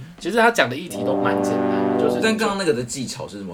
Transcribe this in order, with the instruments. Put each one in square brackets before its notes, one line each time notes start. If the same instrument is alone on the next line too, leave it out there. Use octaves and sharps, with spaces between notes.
[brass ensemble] G2 B2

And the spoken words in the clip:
其实他讲的议题都蛮简单的，就是。但刚刚那个的技巧是什么？